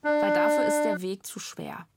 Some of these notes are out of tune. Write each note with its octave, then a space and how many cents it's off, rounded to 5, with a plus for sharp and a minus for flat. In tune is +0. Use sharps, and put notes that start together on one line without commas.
D4 +25